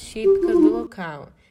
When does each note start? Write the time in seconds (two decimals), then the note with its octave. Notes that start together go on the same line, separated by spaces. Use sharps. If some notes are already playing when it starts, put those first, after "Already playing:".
0.24 G4
0.42 F4
0.53 F4
0.60 D#4